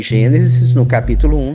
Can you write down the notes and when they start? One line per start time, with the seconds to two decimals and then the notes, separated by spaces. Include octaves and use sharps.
0.10 B2
0.86 A#2
1.04 G1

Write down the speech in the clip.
Gênesis, no capítulo 1,